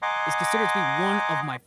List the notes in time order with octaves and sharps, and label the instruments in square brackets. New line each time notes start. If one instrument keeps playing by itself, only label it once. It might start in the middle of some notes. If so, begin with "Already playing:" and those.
[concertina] D#5 F#5 G#5 A#5 C6 D6